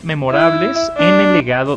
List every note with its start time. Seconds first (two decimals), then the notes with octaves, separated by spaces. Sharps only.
0.31 E4
0.98 D4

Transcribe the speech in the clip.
memorables en el legado